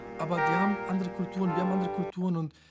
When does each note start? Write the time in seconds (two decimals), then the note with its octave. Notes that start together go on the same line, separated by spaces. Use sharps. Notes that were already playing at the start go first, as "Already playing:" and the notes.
Already playing: A#2 G3
0.37 G4 A#4
1.46 G2 D3 G3 F4 A4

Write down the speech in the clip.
aber die haben andere Kulturen, wir haben andere Kulturen und,